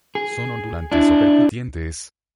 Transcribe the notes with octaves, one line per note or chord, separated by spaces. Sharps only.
G#4
D4 E4